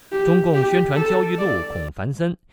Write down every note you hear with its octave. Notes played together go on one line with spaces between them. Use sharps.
G4
G4
A4
D5